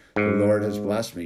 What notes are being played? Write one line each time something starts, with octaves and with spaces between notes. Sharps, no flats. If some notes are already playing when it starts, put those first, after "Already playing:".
G#2